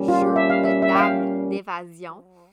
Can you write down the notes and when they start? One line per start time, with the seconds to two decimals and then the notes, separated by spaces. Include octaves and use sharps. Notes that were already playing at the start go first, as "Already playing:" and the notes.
Already playing: A#2 G3 C#4
0.08 F4
0.22 G4
0.36 E5
0.50 F5
0.64 E5
0.82 E5
0.95 G5
1.01 F5